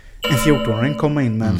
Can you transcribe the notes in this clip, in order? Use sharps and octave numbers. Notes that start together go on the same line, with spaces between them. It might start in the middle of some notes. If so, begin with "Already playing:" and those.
A3 B4 F7 F#7